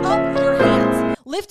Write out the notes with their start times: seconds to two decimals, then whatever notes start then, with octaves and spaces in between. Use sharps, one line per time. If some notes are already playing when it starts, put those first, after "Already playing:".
Already playing: C#3 F3 A#3 C#4
0.10 E5
0.35 C#5
0.59 A#2 G#3 C4 E4 C5